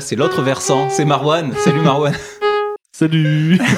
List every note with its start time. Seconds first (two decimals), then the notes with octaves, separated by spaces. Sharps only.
0.22 F#4
0.66 G4
1.54 G#4
2.41 G#4